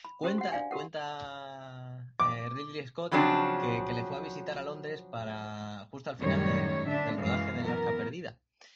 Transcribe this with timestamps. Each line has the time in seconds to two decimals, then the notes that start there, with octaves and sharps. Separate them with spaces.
0.05 B5
0.23 C#4 F#4 G4 C5
0.38 F#4 F#5
0.52 D4 D5 F5 G#5
0.71 F#4 G4 A#4 F#5
2.20 D6
3.11 C#3 F3 F#3 C4 D4
6.20 F#2 A2 D#3 G3 C#5
6.87 D3 D4 E5
7.18 F#2 E3 G#3 F5
7.60 E3 B3 A#4